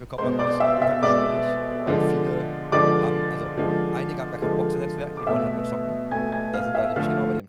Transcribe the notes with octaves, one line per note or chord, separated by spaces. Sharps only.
B2 G#3 C5 C6
D5 D6
E5 E6
E5 E6
B2 G#3 D5 D6
D3 F3 G#3
D3 F3 G#3 D5 D6
D3 F3 G#3
D3 F3 G#3
D6
B2 A3 E5 E6
B2 A3 G#5 G#6
G#5 G#6
F5 F6
E5 E6
D3 F3 A3 F5 F6